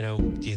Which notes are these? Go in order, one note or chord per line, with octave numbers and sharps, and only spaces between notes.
D4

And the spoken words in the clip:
know? Do you